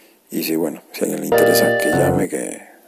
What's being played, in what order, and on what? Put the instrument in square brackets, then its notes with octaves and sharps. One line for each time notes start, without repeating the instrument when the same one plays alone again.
[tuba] A#2 [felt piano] G4 D#5 F5 [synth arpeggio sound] A#4 [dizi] D5
[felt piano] F#1 F#5 [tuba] F2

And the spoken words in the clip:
Y si bueno, si a alguien le interesa que llame, que